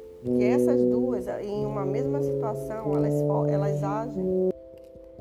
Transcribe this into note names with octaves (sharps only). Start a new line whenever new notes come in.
B2
C#3
D3
F#3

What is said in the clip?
Que essas duas, em uma mesma situação, elas, elas agem